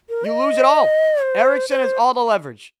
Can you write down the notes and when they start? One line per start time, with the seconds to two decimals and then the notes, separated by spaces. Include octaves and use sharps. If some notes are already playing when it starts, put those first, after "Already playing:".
0.09 A#4
0.25 D#5
1.22 C5
1.69 C5